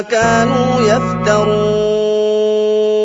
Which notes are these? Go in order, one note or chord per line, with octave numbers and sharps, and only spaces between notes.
A1 E3 F#3 A#3